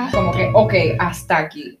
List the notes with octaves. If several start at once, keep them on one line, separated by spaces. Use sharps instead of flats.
B1 A2 C#5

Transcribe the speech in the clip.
Como que, ok, hasta aquí.